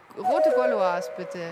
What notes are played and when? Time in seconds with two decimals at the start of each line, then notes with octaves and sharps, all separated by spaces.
0.24 F#5
0.32 C#5
0.37 D#5
0.51 B4
0.65 C#5
0.79 C#5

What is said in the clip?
Rote Goloas, bitte.